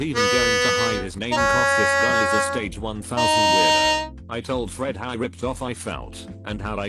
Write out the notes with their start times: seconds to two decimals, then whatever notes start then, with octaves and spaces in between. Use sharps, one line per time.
0.16 B3
1.32 D#4
1.37 C#4
3.18 D#4